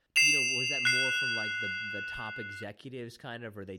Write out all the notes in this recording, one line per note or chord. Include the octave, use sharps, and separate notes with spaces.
C7 E7 F7
F#6 C7